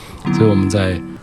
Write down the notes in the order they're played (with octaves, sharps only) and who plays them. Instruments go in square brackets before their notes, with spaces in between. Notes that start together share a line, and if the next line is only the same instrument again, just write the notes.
[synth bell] D3 F#3 B3 E4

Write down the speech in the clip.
所以，我们在